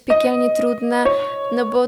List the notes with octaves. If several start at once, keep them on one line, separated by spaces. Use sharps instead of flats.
D#5
C#5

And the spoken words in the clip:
piekielnie trudne, No bo